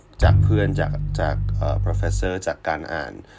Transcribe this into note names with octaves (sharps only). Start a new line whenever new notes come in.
G1 D#2